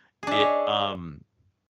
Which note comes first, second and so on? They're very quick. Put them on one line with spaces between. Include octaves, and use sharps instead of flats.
G#4 D4 E5 D#5 C#5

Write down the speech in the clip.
it um,